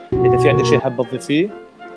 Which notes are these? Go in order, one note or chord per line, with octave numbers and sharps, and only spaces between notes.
B2 F#4
B2
A#3 A#4